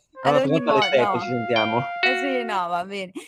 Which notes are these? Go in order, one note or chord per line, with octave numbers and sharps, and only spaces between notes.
C5
C#5
F5 F#5
G5
F#4